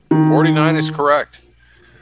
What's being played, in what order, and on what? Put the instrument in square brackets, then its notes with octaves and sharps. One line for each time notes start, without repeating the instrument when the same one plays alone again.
[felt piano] D#3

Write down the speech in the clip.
49 is correct.